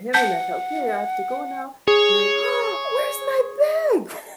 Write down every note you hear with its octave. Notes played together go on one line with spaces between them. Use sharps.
F#5 A5 G6 B6
G#4 C#5